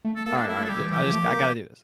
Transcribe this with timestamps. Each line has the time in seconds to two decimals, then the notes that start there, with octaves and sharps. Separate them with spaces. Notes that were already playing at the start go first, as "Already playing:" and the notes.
0.05 A3
0.16 A4
0.26 A#3 A4
0.36 D4
0.48 A3 E4
0.59 A3
0.64 A4
0.69 G3 G4
0.80 E3
0.91 E3 G4
1.02 F3
1.13 A3
1.24 A#3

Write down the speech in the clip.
All right, all right. I just I got to do this.